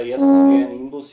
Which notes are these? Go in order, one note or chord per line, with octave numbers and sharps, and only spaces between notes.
C#4